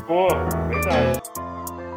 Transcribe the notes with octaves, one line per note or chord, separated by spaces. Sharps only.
E2 F#4 A#4 C#5
A1 F#4
D5 D6 D7
B2 A3 C4 G#5 G#6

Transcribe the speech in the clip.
Porra, verdade.